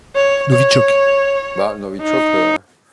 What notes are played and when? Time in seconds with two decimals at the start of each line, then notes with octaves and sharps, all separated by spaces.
0.15 C#5
0.52 C#5
2.02 D#4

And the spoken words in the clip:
Novichok. Bah, Novichok, euh,